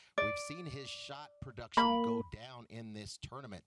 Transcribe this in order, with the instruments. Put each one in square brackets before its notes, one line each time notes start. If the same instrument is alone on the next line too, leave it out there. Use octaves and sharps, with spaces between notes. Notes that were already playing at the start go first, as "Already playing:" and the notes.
[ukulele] D5
[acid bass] A#3 [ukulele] B5